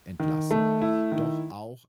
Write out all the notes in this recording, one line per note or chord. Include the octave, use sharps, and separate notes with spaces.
D#3
A3
E4
D#3